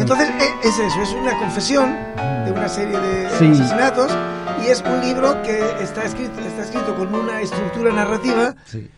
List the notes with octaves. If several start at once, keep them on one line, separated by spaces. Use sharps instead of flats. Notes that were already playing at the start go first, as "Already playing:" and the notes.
Already playing: B2
G5 A5
B3
B5 C#6
D4 A#5 C6
A#5
A5 B5
G3
A#5
B5
G#5 A#5
A#2 G5 A5
A3 G5 A5
C#4 F#5 G#5
F3 E5 F#5
C#3 D#5 F5
F5
A3 D5 E5
G5
C#3 E5 F#5
F3 D5 E5
F#2 D#5 F5
F3 E5 F#5
G#3 D#5 F5
D3 D5 E5
A2
A3
C4 C#5 D#5
F#3 C5 D5
F2 B4 C#5
F#3 A#4 C5
A#3 F4 G4